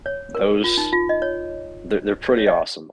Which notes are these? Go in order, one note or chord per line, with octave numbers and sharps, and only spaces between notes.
C#5
A#4
F4
D#4
F4
D#5
C#5
C#5
D#5